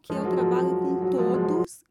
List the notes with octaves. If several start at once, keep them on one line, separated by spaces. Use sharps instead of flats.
F3 G#3
F#3
F3
F#3
F3 G#3
F3 G#3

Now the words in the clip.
que eu trabalho com todos,